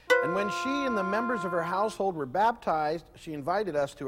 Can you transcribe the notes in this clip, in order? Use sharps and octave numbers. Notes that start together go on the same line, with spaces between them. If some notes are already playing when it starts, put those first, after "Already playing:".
F4 B4 C5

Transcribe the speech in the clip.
And when she and the members of her household were baptized, she invited us to